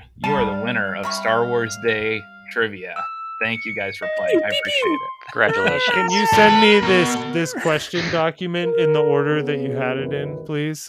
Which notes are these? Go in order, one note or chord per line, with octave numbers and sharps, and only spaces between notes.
G3 F5 A5
C3 B5 C#6
E6
C#7
D#5
C#7
C6
G3 F4
B4
B2
A#4
C#3 B3
C#2 F#2 A#2 D#3 E3 B4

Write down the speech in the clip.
You are the winner of Star Wars Day trivia. Thank you guys for playing. I appreciate it. Congratulations. Can you send me this this question document in the order that you had it in, please?